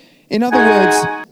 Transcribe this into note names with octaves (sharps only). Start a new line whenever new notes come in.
G#3 D#4 F#4 F#5 G#5